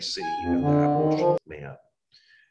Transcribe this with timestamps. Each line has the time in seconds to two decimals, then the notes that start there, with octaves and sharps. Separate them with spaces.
0.22 G#5
0.40 F2
0.60 D3
0.94 D#3
1.17 F3